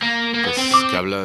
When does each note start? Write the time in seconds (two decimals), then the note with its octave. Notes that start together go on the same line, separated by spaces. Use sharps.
0.03 A#3
0.35 A#3
0.45 B3
0.59 C4
0.72 C4 D6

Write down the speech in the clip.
pues que habla